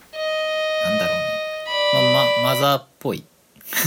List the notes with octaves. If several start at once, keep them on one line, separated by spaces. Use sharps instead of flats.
D#5
D5 B5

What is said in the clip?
なんだろうねまあまマザーっぽい